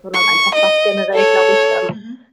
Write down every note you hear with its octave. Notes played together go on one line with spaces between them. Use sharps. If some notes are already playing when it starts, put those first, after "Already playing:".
C#6
D#5
A4 C#5